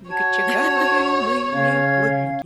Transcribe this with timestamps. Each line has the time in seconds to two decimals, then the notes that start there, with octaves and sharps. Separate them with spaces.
0.11 F#4 C#5 A5 G#6
1.53 C#3 C#4 F5 G#6